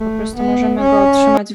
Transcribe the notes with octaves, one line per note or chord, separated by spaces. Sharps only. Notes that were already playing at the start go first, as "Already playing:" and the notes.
Already playing: A3
B3
C#4